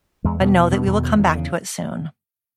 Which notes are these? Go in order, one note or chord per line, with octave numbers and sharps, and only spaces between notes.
E2 G#3
B2 B3
E2 B3
B2 B3
E2 D#3
C#3
E2
C#3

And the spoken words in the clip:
But know that we will come back to it soon.